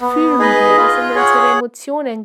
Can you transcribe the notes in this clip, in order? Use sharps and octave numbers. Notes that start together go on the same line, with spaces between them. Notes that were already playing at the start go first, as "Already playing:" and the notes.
B3
D#4 G#4 B4 D#5
F4
G#4 C#5 F#5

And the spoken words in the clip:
fühlen wir? Was sind unsere Emotionen,